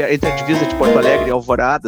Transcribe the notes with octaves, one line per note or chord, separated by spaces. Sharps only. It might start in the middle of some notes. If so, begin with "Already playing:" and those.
C#3 F5 F#5
C4 D#4 E4
G#3 A#3 B3 F4 A#4 D#5
F4 F#4 G#4 A4 D#5 E5